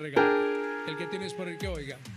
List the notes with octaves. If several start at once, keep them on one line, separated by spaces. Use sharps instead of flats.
D4 G#4 A#4 G5